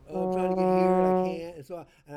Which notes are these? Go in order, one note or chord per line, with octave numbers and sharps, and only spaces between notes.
F#3
F#3